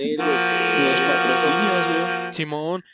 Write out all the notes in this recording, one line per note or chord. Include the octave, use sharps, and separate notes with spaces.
F3 A#3 F#4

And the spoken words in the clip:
él, güey, que Los patrocinios, güey. Simón,